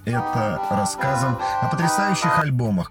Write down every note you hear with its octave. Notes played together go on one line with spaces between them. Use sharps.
B3 D#4 G4
G3 D4 G4
G3 C4 F4 B4
D4 G4 C5
D#4 G4 B4
D4 F4 B4 D#5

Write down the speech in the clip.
это рассказом о потрясающих альбомах,